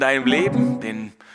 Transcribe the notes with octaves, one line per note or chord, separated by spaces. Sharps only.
B3
G3
C#4
C#3
B3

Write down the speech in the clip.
deinem Leben, den